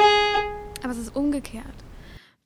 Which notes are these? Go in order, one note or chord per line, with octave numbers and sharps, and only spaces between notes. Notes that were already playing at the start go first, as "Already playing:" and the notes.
Already playing: G#4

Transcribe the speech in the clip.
Aber es ist umgekehrt.